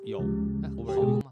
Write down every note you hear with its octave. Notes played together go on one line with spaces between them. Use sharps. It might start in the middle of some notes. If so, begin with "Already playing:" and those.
Already playing: G4
D2 C#3 F3 G#3
G4
B2 G#3 G#4